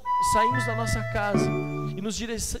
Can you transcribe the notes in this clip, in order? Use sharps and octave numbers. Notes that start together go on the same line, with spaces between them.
B5
A#2 E5 A6
D3 A3 F#4 D6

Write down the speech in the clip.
saímos da nossa casa e nos, dire